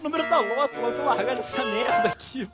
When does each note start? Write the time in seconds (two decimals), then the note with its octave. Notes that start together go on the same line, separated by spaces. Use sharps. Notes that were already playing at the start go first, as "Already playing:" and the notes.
0.16 A#3 E5
0.73 B2 D3
1.53 A4 C#5
1.90 F5 C6 G6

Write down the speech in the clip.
número da loto logo pra eu largar dessa merda aqui,